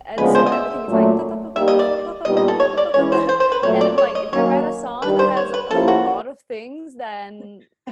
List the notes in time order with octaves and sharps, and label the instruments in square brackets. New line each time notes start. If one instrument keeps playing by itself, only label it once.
[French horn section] D2 C#3 F3 G#3 B3 [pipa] B4
[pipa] C5
D#5
E5
[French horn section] A#2 F#3 A3 C#4
[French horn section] G3 A#3 D#4 G4 [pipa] E5
[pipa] D#5
D5
[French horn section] A#2 G3 B3 D#4 G4 [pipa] D#5
[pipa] D#5
A4
C#5
D5
[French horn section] E3 G#3 C#4 [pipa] C#5
[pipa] C5
C5
C5
B4
[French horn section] A#2 F#3 A3 [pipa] C#5
[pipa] D5
C#5
D#5
[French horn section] D#3 F#3 A#3 C#4 [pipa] C#5
[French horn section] G2 D#3 G3 [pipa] B4
[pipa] C5
C#5
B4
[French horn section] F3 A#3 C#4 E4 G4 [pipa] A4
[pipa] F#4